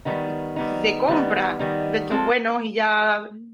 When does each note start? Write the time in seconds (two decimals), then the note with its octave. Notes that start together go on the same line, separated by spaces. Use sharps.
0.05 D#3 G3 B3 D#4
0.56 D#3 G3 B3 D#4
1.08 D#3 G3 B3 D#4
1.59 D#3 G3 B3 D#4
2.10 G#3 C4 F4 A4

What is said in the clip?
De compra de estos buenos y ya,